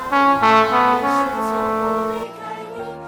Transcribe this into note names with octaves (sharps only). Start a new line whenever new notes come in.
C#4
A3
B3
C#4
A3